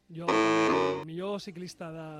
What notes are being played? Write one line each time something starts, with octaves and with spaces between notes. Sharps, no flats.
F#2
A2
E2
F#2